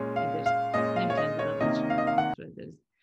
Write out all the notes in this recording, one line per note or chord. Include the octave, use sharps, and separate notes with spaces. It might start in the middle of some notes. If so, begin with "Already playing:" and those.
Already playing: A#2 G#3 C#4
F5
F5
A#2 G#3 C#4 D#5
F5
C#5
D#5
C#5
C3 D#3 A#3 C#4 D#5
F5
D#5
F5
F#5